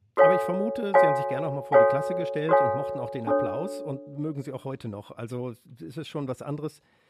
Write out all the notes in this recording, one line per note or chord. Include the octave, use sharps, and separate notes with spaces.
F#4 A4 C#5 F5 G#5
F#4 A4 C#5 F5 G#5
F#4 A4 C#5 F5 G#5
F#4 A4 C#5 F5 G#5
D4 F#4 A4 C#5